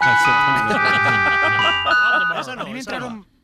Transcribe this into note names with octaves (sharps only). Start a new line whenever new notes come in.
G#5 B5 F#6 C#7
D#6 D#7
G4
B5 F7
D#6 F#6